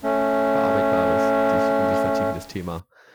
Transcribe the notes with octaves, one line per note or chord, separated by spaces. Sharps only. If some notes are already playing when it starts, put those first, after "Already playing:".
A3 C#4